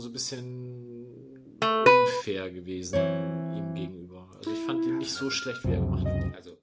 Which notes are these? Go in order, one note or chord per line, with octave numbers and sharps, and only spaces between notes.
A3
B4
E3 C4 C#5
E4
F6
C#2 F#2 C3 F3
D#5